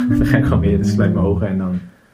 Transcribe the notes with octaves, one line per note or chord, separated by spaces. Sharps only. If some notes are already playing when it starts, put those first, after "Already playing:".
Already playing: B3
D4
C3
E2
G3
G#2
F3
F2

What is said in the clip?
dan ga ik gewoon weer, dan sluit mijn ogen en dan